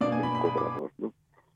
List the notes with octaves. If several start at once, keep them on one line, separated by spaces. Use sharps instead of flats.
B2 A#3 D4 D5
G#5
B5
B5
B5
D6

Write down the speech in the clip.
El, Cobrador, ¿no?